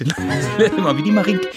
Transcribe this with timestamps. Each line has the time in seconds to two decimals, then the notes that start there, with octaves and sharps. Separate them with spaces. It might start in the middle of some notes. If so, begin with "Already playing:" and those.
0.18 F#2
0.29 B2
0.43 G#3
0.72 D#4
0.90 C#6
1.09 C5
1.27 F#4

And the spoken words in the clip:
Lern immer, wie, die Marien,